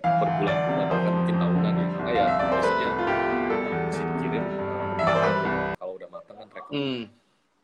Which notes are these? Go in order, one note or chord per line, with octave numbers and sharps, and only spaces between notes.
E3 F5
D2
D2 D5
C3
F3 C5
F2
F2
D3
G3
C2
F5
C2
E5
C3 D5
C5
A3 B4
C2
F4
C2 G4
B2
G3 A4
E2
E2
C3
G3
G2
G2
E3 E5
D5
C5
G3 B4
C2